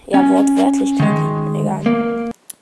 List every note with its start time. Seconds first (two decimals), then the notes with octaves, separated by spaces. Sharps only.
0.14 C#4
1.00 D#3 G#3
1.86 A#3